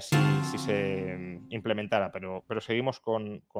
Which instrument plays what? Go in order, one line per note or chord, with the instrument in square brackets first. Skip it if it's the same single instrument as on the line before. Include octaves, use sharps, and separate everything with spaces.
[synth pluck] D3 [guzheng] F3 C4 F#4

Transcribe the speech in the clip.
si, se implementara, pero, pero seguimos con,